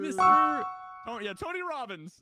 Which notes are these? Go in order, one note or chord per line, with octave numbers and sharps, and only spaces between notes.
F#5 C#6 E6